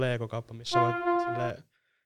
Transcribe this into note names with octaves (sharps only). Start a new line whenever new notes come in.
F4
F4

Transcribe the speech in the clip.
Lego-kauppa, missä voit silleen,